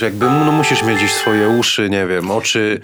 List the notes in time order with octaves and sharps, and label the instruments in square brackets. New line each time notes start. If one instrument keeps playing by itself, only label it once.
[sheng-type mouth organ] G4 A4 G#5 [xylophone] F#5 D#6 E6
[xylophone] A5
A6 C7
G6 F#7